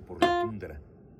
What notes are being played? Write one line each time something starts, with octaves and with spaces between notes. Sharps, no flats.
F4